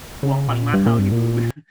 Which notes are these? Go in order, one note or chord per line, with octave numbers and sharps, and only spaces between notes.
C#3
A#2
G2
A#2
G2
A#2